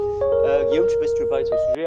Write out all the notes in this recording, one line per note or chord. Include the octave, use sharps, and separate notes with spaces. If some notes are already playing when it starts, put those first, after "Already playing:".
Already playing: G#4
C#5
A#4
A#4
D#5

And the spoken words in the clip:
Euh, Guillaume, je sais pas si tu veux parler de ce sujet.